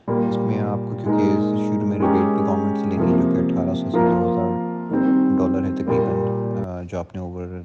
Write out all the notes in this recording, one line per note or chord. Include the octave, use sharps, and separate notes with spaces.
A#2 G3 A#3
A#2 G#3 D#4 A#4
G#3 C#4 G4 A#4
C3 F3 A#3
F3 A#3 F4 A#4
D#3 G3 C4
A#2 G3 A#3